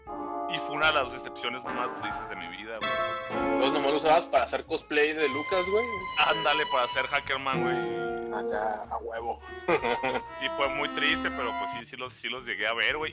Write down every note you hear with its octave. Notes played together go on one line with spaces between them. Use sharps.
D4 F4 G#4
D#2 D3 G3
A4 F5 G#5
C5 E5 C#6 A6
B3 C#4 F4 A4
C6
B5
A#3 F4 A#4 F#5 G#5
F#4
A#5
E4
C4
F5 B5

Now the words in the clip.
Y fue una de las decepciones más tristes de mi vida, güey, porque... Entonces nomás lo usabas para hacer cosplay de Lucas, güey. Ándale para ser Hackerman, güey, y, Acá a huevo. y fue muy triste, pero pues sí, sí los, sí los llegué a ver, güey.